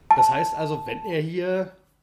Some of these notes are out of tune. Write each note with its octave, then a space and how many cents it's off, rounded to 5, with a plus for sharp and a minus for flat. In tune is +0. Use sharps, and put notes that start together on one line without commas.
A5 -5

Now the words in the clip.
Das heißt also, wenn er hier